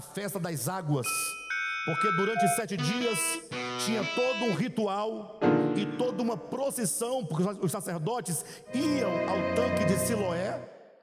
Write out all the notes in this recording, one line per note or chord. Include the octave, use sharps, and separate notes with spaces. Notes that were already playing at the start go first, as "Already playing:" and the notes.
E6 D#7
F#6 G6 C#7
E6
F5
B3
E4
B2
E4
A#2 D3 D#3 F3 D4 G#4
F#2 B2 E4 C5 D#5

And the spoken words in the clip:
festa das águas, porque durante sete dias tinha todo um ritual e toda uma procissão, porque os sacerdotes iam ao tanque de Siloé,